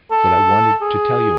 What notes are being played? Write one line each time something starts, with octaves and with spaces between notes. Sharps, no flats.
A4
G#4